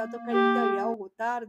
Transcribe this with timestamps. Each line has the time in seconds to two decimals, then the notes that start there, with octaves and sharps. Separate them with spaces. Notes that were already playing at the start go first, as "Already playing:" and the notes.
Already playing: A#3
0.31 G4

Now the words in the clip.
va a tocar irte a vivir a Bogotá.